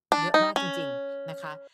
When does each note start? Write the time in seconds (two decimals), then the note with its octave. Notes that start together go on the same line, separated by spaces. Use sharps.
0.12 D4
0.34 D#4
0.56 C#4